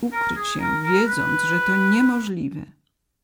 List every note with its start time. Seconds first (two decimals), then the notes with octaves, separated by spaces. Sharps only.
0.12 A#4
0.36 G#4
0.60 A#4
0.83 A#4
1.07 B4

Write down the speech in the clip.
ukryć się, wiedząc, że to niemożliwe.